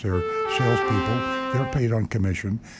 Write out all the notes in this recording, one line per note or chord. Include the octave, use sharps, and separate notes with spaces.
A4
G4
C4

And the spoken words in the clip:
They're salespeople. They're paid on commission,